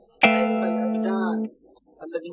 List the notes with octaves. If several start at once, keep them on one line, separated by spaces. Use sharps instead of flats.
A3 A4 B4 E5 F5 G5